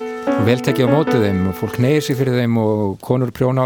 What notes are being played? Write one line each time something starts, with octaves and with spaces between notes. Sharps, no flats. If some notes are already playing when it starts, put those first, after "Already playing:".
Already playing: B3 A4
B3 C#4
E4 A4
C#4
B3 A4